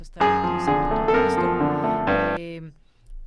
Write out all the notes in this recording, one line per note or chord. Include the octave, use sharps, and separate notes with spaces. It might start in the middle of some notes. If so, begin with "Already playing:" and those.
F#2 G#4
F3
D3 G#4
A3
A4
F#2 A#4
F3
D3
A3
G2